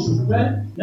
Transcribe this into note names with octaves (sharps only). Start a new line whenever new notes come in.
A#2
B2
G#2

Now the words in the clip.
soustrait. Il